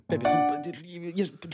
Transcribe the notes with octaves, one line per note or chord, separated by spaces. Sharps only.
A#2
D4 D5 F#5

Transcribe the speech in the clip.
baby, þú, ég, ég,